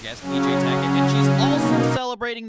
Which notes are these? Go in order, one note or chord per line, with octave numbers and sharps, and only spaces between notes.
C#3 F#3 C#4
B2 A#3 D#4